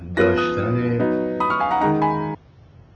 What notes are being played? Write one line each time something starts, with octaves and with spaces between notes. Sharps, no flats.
F3 B3 F4 F#6 A#6
D#6 F#6
F#3 B3 D#4
B5 D#6
C#6 F6
F5 G#5
F#5 A#5
D#3 G#3 D#4 F#5 A#5
G#5 B5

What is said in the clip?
داشتن